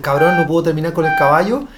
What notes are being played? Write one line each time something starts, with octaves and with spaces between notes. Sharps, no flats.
G5
G5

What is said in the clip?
cabrón no pudo terminar con el caballo